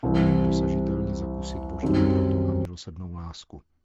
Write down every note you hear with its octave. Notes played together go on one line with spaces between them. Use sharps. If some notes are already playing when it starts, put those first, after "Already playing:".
C2 C3 E3 G3 C4
F#2 D#3 G3 C4